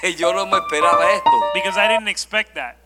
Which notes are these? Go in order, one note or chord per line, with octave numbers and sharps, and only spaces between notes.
E5
D6
D5 C6
D6
C6
A#5
D5
D5
E5